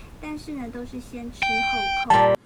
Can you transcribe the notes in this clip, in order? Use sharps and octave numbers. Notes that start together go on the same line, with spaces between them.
G5
A#2 G3 A5